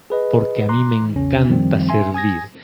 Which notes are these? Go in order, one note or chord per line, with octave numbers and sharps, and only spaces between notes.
G#4 B4 D#5
A#5 C6 D6 F#6
A#1 E2 C#3 C#4
F#2 D#3 F3 G3 C4
E5 G#5 C6
G#5 D#6 G#6 A#6